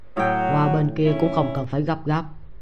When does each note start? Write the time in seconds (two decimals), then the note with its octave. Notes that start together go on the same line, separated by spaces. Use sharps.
0.17 A2 F#3 G5
1.05 C#4 E4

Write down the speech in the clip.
qua bên kia cũng không cần phải gấp gáp.